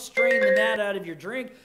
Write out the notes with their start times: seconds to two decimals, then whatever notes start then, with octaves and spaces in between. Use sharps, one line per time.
0.17 C5 C7
0.31 A#6
0.41 C5 G#6
0.57 A#6